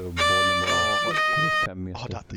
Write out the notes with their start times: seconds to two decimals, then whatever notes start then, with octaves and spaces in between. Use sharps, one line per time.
0.17 D5
0.65 D5
1.13 D#5